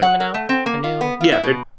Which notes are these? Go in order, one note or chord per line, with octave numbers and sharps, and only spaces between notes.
F#5
A#4
A3
C4
A#3
F4
B3
F4
E4
B2